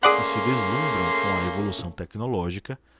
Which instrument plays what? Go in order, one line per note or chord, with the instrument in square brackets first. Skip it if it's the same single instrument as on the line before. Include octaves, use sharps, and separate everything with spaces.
[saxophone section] C#3 A3 A#3 [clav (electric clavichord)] G#4 D5 F#5 [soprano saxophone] C6